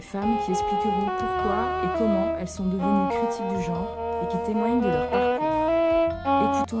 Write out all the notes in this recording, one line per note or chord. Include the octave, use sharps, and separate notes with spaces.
G#4
G#4
F#4
E4
C#4
A#3
A#3
A#3
A#3
B3
B3
D#4
E4
C#4